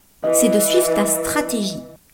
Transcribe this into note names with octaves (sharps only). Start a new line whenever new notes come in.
E3 D#5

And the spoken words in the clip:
c'est de suivre ta stratégie